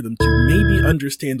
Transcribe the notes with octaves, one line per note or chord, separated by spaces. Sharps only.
D2 A#2 D3 E4 G#6